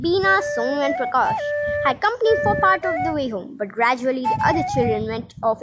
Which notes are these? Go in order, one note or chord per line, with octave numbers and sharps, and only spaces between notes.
D5
D5
E5
F#5
A5
D5
D5
E5
F#5
A5
A5
F#5
G#5
F#5